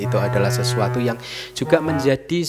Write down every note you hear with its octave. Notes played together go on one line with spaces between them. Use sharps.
B2
D#3
F#2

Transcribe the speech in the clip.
itu adalah sesuatu yang juga menjadi